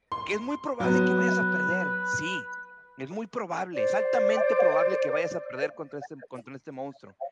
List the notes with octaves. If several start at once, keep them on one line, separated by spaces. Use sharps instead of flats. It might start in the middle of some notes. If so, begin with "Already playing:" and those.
C6
F#3 B3 B4
C5 D5